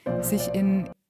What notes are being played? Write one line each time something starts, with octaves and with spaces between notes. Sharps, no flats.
B1 A#2 F3 C5 D5
D5